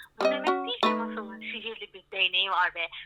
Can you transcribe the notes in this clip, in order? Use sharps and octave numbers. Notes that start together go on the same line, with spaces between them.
G3 C4 D#5
C#4 F#4
A3 D#4 B4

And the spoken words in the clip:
bu demek değil ki masalın sihirli bir değneği var ve